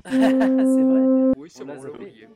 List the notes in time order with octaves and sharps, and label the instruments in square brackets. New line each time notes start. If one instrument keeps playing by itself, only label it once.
[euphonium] C4